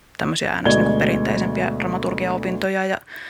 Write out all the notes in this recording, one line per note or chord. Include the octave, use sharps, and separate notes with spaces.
D2 B2 G#3 D5 G#6 G7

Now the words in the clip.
tämmöisiä äänässä niin perinteisempiä dramaturgiaopintoja ja,